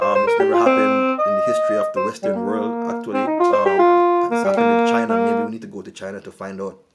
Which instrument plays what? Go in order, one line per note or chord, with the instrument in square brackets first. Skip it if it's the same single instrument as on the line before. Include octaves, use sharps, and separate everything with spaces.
[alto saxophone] C5
C5
A#4
G4
F4
C4
D#5
C5
G3
A#3
C4
D#4
F4
C5
G4
F4
A#3
G3
A#3
A#3